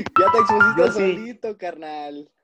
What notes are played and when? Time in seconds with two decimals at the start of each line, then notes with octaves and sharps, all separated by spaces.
0.16 E6
0.27 B5
0.38 D6
0.49 A5
0.60 F6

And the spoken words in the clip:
Ya te expusiste Yo sí. solito, carnal.